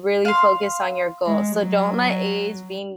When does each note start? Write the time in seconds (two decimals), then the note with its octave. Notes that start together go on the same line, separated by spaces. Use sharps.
0.25 F5 C6
1.26 G#3
1.58 F#3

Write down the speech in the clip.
really focus on your goal. So don't let age, being